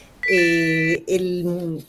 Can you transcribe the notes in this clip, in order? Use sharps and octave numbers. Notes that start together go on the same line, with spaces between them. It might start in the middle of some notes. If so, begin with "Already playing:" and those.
A6 B6 D7 E7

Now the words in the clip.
eh,